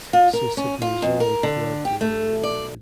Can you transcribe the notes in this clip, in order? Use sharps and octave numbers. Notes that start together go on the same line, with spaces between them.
F4
A#4
C#4
F4
F2
A#4
D3
G4
A3
D5